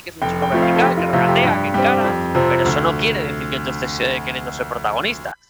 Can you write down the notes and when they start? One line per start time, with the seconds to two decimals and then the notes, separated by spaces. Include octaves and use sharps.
0.22 F1 G5
0.42 G5
0.52 F2 F3 A3
0.62 F5
0.76 A4
0.82 F1 G4
0.97 F4
1.13 F2 C3 A3 C4 F4
1.28 G4
1.43 G2 G4
1.74 G3 C4 G4
2.04 F2
2.35 C3 F3 C4
2.65 D2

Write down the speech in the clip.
que es un chico vertical, que regatea, que encara, pero eso no quiere decir que tú estés eh, queriendo ser protagonista.